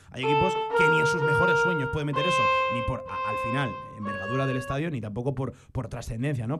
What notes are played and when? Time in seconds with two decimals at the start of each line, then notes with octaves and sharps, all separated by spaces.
0.23 A4
0.71 A#4
1.18 A#4
2.14 C5
3.08 C5
4.03 C#5